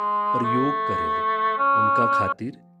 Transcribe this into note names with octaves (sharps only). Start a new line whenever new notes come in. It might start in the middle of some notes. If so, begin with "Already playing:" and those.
Already playing: G#3
A3
C#4